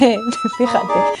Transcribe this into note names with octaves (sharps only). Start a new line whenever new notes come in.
E6
E6
B5
A#3 B5 D#6
D#4 G#4 D5 D6